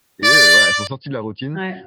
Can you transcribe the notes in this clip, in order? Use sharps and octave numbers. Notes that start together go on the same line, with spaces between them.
D5